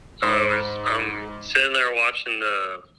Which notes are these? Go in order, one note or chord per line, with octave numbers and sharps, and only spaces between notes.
G#2 C5 B5 E7